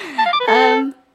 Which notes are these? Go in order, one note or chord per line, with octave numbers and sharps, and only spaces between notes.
A5
F5
D6
B4
A4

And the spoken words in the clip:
Um,